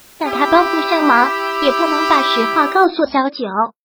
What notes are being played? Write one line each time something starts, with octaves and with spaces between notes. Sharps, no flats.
E4 G4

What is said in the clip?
但他帮不上忙，也不能把实话告诉小九。